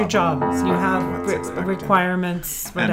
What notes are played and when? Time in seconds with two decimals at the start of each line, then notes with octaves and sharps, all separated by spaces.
0.13 F2
0.41 F2
0.70 F2